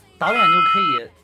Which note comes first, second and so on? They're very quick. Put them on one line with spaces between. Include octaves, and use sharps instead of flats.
F6 C7 D#7 E6